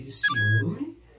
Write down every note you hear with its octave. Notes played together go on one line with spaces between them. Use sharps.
G#6
D6
G#6